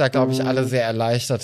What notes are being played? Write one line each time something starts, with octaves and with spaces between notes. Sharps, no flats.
C3